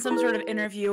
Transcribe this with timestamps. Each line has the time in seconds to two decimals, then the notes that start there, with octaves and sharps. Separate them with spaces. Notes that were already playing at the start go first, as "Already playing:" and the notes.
0.05 G#4
0.11 E4
0.17 B4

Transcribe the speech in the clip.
some sort of interview